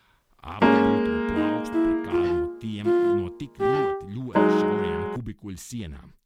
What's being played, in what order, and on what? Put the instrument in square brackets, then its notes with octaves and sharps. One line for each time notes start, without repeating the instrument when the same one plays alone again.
[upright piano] G#3 A#3 [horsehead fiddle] C#4
[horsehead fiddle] D#4
E4
F4
F4
G4
[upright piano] F#3 G#3 [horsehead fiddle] D#4